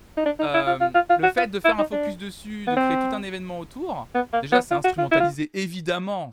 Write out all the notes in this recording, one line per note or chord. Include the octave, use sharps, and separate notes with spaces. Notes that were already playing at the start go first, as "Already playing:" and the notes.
D#4
D4
D#4
E4
F4
F4
F4
F4
F#4
F4
E4
D#4
D4
B3
C4
B3
A#3
B3
F4
F#4
F4
E4
F4